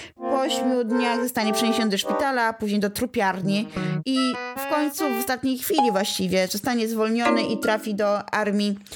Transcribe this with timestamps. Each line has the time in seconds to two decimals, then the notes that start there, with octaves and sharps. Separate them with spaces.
0.19 A#3 C4 F4
0.43 A#3 C4
0.89 A4 A#4 C5
1.40 A3 G4
2.04 D4 D#4 G4 B4 C#5 D#5
3.43 D#3
3.76 F#3
4.17 E5
4.34 B3
4.57 C#4
5.00 G4
5.78 G#5
7.25 C4 D#4 F4 C#5 D5
7.63 F6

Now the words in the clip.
Po ośmiu dniach zostanie przeniesiony do szpitala, później do trupiarni i w końcu, w ostatniej chwili właściwie, zostanie zwolniony i trafi do armii